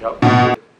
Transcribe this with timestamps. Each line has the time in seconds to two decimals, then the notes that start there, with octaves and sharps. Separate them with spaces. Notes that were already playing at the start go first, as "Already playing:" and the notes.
0.22 B2